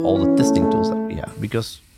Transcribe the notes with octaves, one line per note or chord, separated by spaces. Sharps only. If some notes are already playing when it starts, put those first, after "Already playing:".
Already playing: E3
C#4
A3
A3